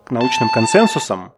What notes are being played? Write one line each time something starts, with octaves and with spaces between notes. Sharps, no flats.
A5